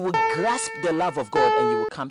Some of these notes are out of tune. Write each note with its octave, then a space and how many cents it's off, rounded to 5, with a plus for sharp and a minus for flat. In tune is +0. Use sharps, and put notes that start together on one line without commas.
A4 +25
A4 -35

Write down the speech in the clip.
will grasp the love of God and you will come